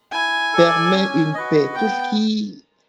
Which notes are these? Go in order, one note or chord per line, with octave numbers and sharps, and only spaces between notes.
E4 G#5
A4 D5
C#4
F#4 B4 D#5
B3 G5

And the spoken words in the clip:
Permets une paix. Tout ce qui